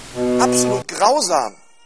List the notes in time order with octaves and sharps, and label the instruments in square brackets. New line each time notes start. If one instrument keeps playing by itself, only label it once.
[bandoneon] B2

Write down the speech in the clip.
Absolut grausam.